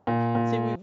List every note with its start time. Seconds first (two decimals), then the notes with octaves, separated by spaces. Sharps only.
0.07 A#2
0.35 A#2